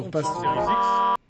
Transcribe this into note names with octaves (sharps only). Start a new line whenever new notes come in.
D#3 G3
F3
D#3 G3
F3 G#3
G3 A#3